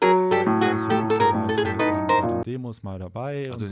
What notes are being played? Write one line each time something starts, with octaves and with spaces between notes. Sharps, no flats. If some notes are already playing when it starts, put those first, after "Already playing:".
F#3 G#4 A#4
G4 A4
A2
F#4 G#4
A2 G4 A4
A4
G#4 A#4
A2
A4
G#4
G4 A4
D#4 A4 B4
A#4 C5
A#2